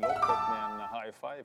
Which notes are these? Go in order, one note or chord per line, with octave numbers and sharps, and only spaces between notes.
E5
F#5
E6
D6
A5